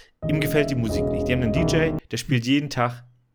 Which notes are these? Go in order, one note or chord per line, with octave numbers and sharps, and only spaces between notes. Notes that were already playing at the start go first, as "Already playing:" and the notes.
E1 E2 C#3 D#5
D#5
E5
E1 E2 C#3 D#5
D#5
E1 E2 D#3 E5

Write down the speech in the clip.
ihm gefällt die Musik nicht. Die haben einen DJ, der spielt jeden Tag